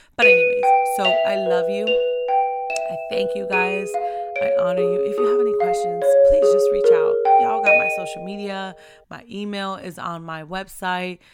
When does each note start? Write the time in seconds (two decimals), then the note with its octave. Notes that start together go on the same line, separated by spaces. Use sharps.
0.22 B4 D#7
0.63 G5
1.05 E5 F7
1.46 B4
1.87 B4 F7
2.28 G5
2.70 E5 E7
3.12 B4
3.52 G#4 D#7
3.94 F5
4.36 C#5 D7
4.78 G#4
5.18 G#4
5.60 F5
6.02 C#5
6.42 G#4
6.84 A#4
7.25 G5
7.66 D#5 D#7